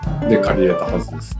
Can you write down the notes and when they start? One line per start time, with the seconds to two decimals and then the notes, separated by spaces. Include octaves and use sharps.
0.07 D#3
0.22 D4
0.33 G3
0.51 C5
0.70 D5
0.87 A#3